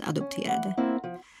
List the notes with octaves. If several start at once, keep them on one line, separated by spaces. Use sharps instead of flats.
C#4
E3 F#5
A#3 C4 E4
F3